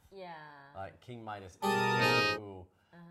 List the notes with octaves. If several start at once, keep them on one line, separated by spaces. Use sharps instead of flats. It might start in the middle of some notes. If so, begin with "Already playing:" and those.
B2 G3 G4 G#4 A#4 A5 D#6
A1 F3 D#4 G#4